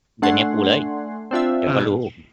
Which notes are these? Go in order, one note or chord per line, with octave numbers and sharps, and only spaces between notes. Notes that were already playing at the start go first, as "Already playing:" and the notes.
A3 D4 F#5 G#5 C6
C4 D4 F4 E5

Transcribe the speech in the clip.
เดือนนี้ปูเลยเดี๋ยวก็รู้